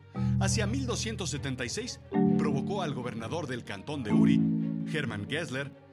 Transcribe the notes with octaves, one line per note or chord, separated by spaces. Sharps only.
E2 B2 G3
D3 F#3 A3 D4 G4
E3 A3 C#4 E4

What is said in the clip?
Hacia 1276 provocó al gobernador del cantón de Uri, Hermann Gessler,